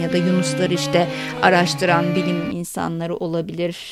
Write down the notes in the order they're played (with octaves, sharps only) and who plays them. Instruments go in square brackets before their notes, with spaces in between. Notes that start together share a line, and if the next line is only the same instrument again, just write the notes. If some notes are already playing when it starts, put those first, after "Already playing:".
Already playing: [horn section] C4
[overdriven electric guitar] F3
E3
D#3
D3
[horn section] C#4
[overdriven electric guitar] D#3 [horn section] C4
[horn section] B3
[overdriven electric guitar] D#3 [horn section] C#4
[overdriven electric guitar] C#3
[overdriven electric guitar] D3 [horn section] D4
[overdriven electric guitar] E3
D#3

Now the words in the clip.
Ya da Yunusları işte araştıran bilim insanları olabilir